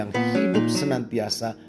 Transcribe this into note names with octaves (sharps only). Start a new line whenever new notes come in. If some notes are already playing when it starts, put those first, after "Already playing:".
A#2 B3
F#3 C#4
A#2 D#4
F#3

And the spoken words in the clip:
yang hidup senantiasa